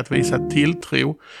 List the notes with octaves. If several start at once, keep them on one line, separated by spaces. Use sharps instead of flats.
D#2 D3 G3 F4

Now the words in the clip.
att visa tilltro